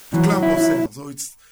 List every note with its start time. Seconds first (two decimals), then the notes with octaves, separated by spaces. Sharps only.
0.13 E3 F#3
0.43 E4
0.57 E4